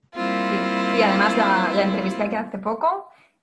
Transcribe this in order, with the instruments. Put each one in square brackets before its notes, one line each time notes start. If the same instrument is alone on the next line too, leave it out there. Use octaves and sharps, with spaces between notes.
[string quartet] G3 A#3 C4 E4 F4